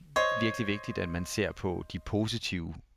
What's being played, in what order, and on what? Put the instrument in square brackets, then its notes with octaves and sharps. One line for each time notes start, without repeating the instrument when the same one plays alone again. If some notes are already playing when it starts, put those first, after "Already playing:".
[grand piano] C5 D#5 C6 [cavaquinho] C#5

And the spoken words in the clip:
virkelig vigtigt, at man ser på de positive